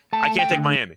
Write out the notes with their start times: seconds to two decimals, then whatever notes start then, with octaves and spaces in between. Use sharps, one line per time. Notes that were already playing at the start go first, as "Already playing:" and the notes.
0.13 A3 A5
0.39 G5
0.50 D3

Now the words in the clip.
I can't take Miami.